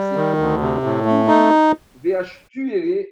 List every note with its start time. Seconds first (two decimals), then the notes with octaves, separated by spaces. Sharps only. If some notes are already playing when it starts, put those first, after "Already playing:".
Already playing: G3
0.16 D#3
0.38 D2
0.61 C3
0.83 A2
1.05 A3
1.27 D#4